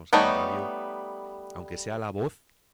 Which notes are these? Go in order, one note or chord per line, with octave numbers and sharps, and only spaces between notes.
G3 A3 B3 D#4 C#5